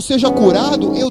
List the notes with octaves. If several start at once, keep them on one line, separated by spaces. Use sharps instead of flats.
G#2 D#3 F#3 B3 C#4
C#4 D#4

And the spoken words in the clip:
seja curado, eu